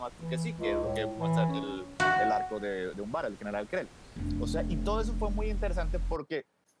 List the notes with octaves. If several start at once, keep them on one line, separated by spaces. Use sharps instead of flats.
E3
C#2
A2
E3
C#4
F#4
F1 D4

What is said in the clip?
más porque sí, que es lo que muestra el, el arco de, de bar, el general Krell. O sea, y todo eso fue muy interesante porque,